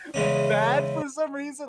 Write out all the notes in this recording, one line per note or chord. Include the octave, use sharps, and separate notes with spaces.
E2 C#3 E3 G#3 C#4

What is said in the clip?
bad for some reason.